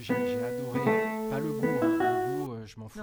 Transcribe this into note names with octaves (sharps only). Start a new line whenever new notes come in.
B3
B3
A3
B3
E4
F#4